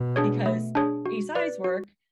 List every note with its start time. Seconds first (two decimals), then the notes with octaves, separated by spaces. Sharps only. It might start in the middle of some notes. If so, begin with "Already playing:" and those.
Already playing: B2
0.16 D4 G#4 C#5
0.46 A3
0.75 D4 G#4 C#5
1.06 F#4
1.35 B4 D5
1.64 F#4